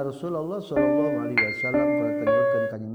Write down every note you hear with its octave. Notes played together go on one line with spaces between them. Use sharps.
D4
C7
D4
C#5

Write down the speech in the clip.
Rasulullah sallallahu alaihi wasallam qala tanyurkeun kanjing